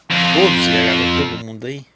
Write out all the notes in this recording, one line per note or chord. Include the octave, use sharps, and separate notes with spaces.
F2